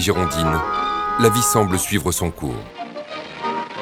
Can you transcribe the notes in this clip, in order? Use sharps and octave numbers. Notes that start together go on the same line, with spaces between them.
G#4 B4
E4 G#4
F#4 A#4
G#4 B4